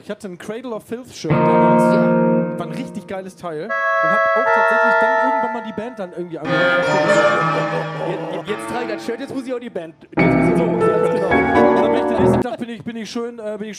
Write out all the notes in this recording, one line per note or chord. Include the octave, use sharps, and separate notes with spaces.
D#3 F3 A#3 D#4
C#5 E5
A#4 E5 A5
C3 D#3 F3
D3 A#4
A#2 G#3 D5
D#3
A2
B1 C3 E3 C#7
F3
A4 B4
D#2 C#4 F#4 F5 G#6 C#7
A#3 D4 F#4 B5
E1 B2 F#3